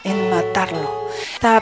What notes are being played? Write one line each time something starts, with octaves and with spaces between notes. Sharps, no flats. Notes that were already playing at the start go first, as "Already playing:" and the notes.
A2 F#3 A4
G#4